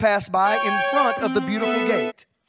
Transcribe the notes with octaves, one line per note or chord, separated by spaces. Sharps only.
C#5 G5
C4
B3 A4 E5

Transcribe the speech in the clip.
passed by in front of the beautiful gate.